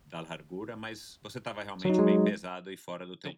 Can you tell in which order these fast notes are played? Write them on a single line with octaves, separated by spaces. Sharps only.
F#3 D#4 F#4 G#3